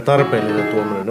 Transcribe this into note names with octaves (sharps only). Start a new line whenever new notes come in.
E3 F#4
D#4
A4
E3 G#4
A3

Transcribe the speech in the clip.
tarpeellinen tuommoinen